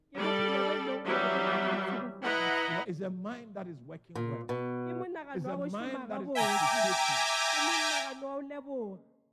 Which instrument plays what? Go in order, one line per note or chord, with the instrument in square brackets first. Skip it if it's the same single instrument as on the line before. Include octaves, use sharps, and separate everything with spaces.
[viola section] G3 A4 D5
E3 F#3 G3 E5
E4 B4 D#5 F#5 A#5
[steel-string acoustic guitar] A#2
B2
[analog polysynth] E5 G5 G#5 A#5 D6